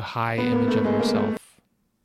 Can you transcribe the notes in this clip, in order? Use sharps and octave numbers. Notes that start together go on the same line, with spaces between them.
B3
A#3
A3
G#3
A#3
A3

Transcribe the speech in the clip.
high image of yourself